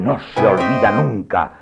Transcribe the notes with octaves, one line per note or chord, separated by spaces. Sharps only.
C3 B3 E4 B4 G5 G#5
C4 C5 C#5 D#5 E5 G5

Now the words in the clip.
no se olvida nunca.